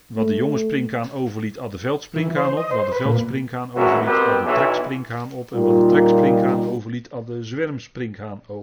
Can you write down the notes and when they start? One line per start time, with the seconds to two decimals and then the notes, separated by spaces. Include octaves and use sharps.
0.17 A3
2.16 E3
2.37 C5
2.57 D#5
2.71 C5
2.92 B4
3.05 A#2
3.75 G#1 F#2 E3 F#4
4.05 B2 B3 C4 G4 A#4
4.45 B1 E3
5.54 A#2 G3 A#3 D#4 F4